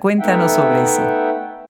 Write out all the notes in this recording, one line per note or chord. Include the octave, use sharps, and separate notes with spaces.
A3 B3 D#4 E5 F#5 G5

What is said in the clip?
Cuéntanos sobre eso.